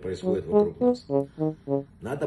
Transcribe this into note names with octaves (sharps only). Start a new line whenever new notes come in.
F#3
G#3
B3
C#3
D#3
C#3